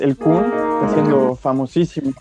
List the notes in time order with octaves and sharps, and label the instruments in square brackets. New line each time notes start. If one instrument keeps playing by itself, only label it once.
[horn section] A#3 [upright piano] G#4
[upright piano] D#4
G#3